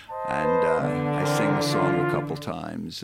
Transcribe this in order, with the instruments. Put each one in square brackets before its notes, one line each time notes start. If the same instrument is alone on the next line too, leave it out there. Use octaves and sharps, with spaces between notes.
[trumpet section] C5 D#5 A5
[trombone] B4
[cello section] D3 [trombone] B3
[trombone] E3 [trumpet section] C4 A#4
[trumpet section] F4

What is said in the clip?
and uh, I sing the song a couple times.